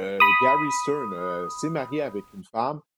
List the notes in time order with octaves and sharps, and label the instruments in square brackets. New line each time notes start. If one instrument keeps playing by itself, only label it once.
[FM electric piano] B5 D#6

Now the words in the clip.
Gary Stern s'est marié avec une femme